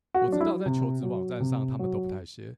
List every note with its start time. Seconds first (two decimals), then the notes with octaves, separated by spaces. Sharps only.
0.14 F#4
0.28 F#3 D4
0.41 E4
0.66 C3
1.03 F#3
1.40 C3
1.79 F#3